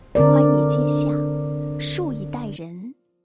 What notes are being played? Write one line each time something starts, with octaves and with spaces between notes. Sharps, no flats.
D3 C4 A#4 D5